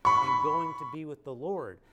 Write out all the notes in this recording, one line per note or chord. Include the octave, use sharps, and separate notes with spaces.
B5 C#6